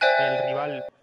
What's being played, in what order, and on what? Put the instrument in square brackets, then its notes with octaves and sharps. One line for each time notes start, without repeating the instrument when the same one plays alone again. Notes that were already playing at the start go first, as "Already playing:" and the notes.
[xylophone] C5 D5 E5 G5 G#5 F#6